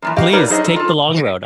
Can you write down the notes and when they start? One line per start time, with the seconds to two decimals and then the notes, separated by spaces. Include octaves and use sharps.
0.02 F#2 A#2 E3
0.16 F#4 G4 D#5 F5
0.33 D#4 A#4 B4 C#5 D5
0.50 F#3 D#4 G#4 C5 D#5
0.64 A4
0.76 F4 A4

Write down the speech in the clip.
please take the long road.